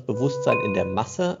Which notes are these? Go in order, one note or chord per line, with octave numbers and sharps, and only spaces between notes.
B4
C6 D#7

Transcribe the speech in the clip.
Bewusstsein in der Masse